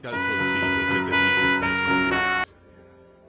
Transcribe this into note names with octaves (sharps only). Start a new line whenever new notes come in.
F#2 B4
C#3 F#3
F#2
C#3 F#3
F#2 B4
C#3 F#3
F#2 A#4
C#3 F#3
B1 F#4